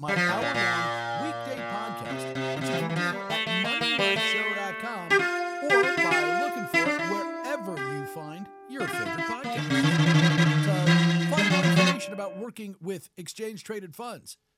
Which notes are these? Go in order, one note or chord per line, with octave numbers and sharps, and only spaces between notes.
G3
F3
A2
A#2
A#2
A#2
A#2
C3
C3
D3
C3
F3
E3
E3
F3
G3
A3
A3
A#3
A#3
G3
A3
G4
F4
G4
F4
E4
F4
E4
D4
E4
G4
F4
G4
F4
E4
E4
A#3
D3
C3
D3
E3
D3
E3
D3
E3
D3
E3
D3
E3
G3
F3
E3
F3